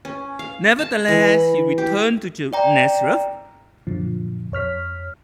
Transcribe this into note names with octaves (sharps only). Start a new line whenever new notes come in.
C#4
F5
A5
E3
B5
G4
D5 G5 A#5
F#2 A#2 D3 F3
F2 C#5 F6 B6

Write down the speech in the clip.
Nevertheless, he returned to Nazareth.